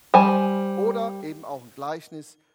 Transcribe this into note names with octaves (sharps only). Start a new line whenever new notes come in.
G3 C5 G#5